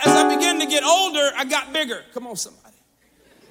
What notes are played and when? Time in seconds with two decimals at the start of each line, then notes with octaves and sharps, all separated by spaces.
0.06 D4 F#4 G#4